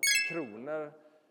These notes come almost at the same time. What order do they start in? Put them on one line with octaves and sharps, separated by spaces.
C#7 G#6 C7 E7